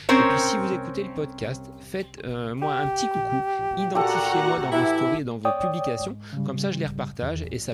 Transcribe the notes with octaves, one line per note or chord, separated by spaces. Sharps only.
C4 C#4 A#4 C5 C#5
G4
A#2 F#4 G4 A4 F#5 A#5
E3 E4
C#5 D5 G5 D#6
C#3 G3
E2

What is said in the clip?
Et puis si vous écoutez le podcast, faites-moi euh, un petit coucou, identifiez-moi dans vos stories et dans vos publications, comme ça je les repartage et ça